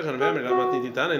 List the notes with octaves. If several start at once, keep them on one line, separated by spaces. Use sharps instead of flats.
G#4
F#4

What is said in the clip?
Abrabion,